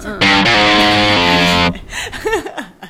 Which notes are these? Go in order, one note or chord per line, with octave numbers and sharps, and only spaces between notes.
G2
A#2
G#2
F2